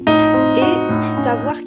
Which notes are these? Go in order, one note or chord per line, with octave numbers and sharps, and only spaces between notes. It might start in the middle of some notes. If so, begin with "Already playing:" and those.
A2 D#4
C4
F#4
A2
C#4